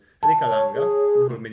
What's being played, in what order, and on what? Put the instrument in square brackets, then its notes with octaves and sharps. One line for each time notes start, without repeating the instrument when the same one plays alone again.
[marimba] A5
[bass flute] C#5
G#4